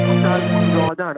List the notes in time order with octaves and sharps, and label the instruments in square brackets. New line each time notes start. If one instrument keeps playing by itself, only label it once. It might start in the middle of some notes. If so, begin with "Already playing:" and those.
Already playing: [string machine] A#2 F3 D5
A2 F3 D#5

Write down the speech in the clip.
مسلمون زادن.